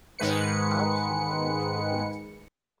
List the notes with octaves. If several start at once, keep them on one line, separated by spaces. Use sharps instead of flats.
G#2 D#3 G#3 B4 C#7